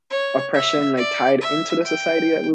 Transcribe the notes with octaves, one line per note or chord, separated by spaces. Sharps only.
C#5
E5
D5
E5
G5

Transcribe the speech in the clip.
oppression like tied into the society that we